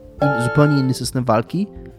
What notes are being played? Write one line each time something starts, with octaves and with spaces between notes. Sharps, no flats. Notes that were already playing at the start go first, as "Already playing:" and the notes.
A4 D5 G#5 F6